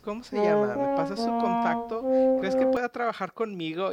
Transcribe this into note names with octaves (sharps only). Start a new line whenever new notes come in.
G#3
C#4
A#3
C4
C4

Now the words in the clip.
¿Cómo se llama? ¿Me pasas su contacto? ¿Crees que pueda trabajar conmigo?